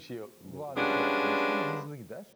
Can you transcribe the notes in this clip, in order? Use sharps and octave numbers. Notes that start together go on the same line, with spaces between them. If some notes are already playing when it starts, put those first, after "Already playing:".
F3 G3 G#3 B3 C#4 D4